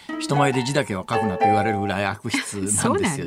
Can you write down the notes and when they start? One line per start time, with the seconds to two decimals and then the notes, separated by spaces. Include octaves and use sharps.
0.09 D#4 E4
0.33 C#4 B4 E5 F#5
0.52 A5 A#5
1.13 A4 C#5 G5 A5
1.40 A4 C5 E5 G5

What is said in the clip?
人前で字だけは書くなと言われるぐらい悪質なんですよ。